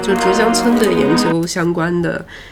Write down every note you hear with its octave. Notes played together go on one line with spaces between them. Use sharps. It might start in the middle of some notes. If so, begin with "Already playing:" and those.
Already playing: F#3 A#3
D#4 F4
G#3 B3 D#4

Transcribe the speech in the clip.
就浙江村的研究相关的，